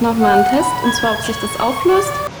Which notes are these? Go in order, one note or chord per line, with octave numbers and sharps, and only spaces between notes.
F#5
B5
G#6
C#6
D5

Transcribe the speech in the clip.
nochmal einen Test, und zwar, ob sich das auflöst.